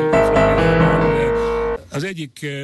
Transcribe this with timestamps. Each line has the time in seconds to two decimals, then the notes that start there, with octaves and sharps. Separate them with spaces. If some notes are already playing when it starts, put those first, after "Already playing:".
Already playing: D#3
0.13 G#1 E5
0.36 G#1 E5
0.58 E3
0.80 G#1
1.01 A#3